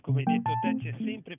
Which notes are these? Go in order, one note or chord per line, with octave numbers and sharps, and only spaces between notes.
C3
F#3 A#3 G5
A#2 A5
A3 C4
A#2
A3 C4